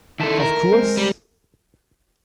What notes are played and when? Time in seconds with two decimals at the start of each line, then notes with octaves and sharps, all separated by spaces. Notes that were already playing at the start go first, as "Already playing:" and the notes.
0.20 D#3 E4 A4 E5 A5
0.40 A#4
0.72 G#3 C4 C5
0.97 G3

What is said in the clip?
auf Kurs.